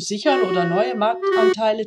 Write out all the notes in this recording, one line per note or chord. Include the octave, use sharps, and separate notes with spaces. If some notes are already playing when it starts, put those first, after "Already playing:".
F#4
G4
F#4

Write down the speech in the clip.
sichern oder neue Marktanteile